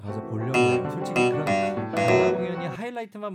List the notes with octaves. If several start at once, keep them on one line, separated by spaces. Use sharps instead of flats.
A3 C4 F#4
E3
A3 C4 F#4
B2 D3
G3 C4 F#4
D3
G3 C4 F#4
B2 G3
D4 F#4
G2 G3
D4 F#4
A2
G2 E3 B3 E4
F#2 A2
E3 B3 E4
F#3
C4 F#4